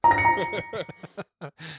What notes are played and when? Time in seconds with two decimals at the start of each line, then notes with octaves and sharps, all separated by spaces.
0.04 A#5
0.11 A#6
0.18 C#7
0.25 A#5